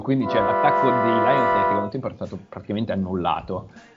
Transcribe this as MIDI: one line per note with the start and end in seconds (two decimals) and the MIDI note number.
0.23 1.87 55
0.23 1.87 65
0.23 1.87 71
0.23 1.87 74
0.23 1.87 76
0.23 1.87 83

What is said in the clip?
Quindi cioè, l'attacco dei Lions nel secondo tempo è stato praticamente annullato.